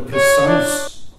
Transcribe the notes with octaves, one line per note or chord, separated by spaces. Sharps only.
C#5
D4